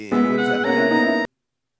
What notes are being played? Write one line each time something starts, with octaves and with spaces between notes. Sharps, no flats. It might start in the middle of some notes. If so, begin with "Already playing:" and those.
G#3 B3 E5
F#5
A#3 C#4 A#5
C#4 E4
B3 D#4
C#4 E4